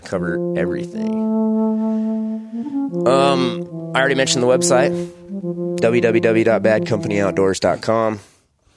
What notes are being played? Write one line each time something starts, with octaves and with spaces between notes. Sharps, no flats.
F3
A3
A#3
D4
C#4
F3
E3
F3
G3
F3
F3
G3
G3
F3
E3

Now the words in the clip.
cover everything. Um, I already mentioned the website www.badcompanyoutdoors.com.